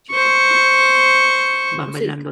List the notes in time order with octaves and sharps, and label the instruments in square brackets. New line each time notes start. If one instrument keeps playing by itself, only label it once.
[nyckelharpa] C5 C#6